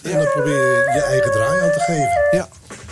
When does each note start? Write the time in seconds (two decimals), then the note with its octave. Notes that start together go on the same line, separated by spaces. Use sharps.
0.14 D5
0.26 C#5
0.38 B4
0.51 C#5
0.88 F5
0.95 D5
1.03 C#5
1.10 D5
1.24 C#5
1.61 D5
1.79 F5
1.98 F5
2.16 D5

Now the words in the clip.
En dan probeer je je eigen draai aan te geven. ja.